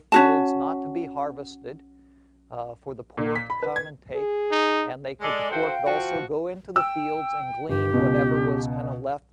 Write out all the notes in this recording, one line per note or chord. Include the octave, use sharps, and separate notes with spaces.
C#4 F#4 A5
A#2
B6
B5
B4
G#6
G#4
D#4
G#3 A4 D5 D6
D3 F#4 C5 F5 G5
F3 F#4
G5 E6
G1 G4
C#2 B2